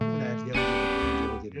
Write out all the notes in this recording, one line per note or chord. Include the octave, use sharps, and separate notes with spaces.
A#2 D#3 A3
D1 A#3 B3 C#4 G4 D5 C#7 D#7
C#2 G3 C4